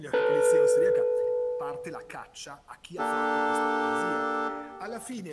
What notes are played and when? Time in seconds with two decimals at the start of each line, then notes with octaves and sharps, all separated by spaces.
0.13 A4 B4
2.98 A#3 D4 G4 A4